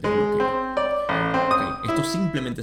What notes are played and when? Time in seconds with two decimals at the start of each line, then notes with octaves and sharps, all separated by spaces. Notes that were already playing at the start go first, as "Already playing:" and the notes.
0.04 G#3
0.40 C4
0.77 D5
1.09 A1
1.34 C4
1.51 D#6
1.88 E4